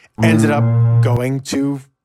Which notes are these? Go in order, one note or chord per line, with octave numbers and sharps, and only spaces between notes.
A2
A#2